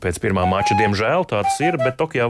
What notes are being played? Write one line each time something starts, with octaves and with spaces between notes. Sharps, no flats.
F#5
G#5
G5
F#5
E5